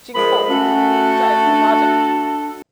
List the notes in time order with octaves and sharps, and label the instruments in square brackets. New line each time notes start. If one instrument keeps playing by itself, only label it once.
[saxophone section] F3 G#3 [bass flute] A#4 [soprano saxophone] B5
[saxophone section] A3 F#4 [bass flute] C#4 [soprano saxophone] A4
[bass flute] D4